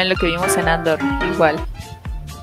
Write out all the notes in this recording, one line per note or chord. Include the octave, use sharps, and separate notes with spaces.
D#6 F6
E3 F4 G4 D5 G5
C#4 A#5
E4 F#4 A#4 D#5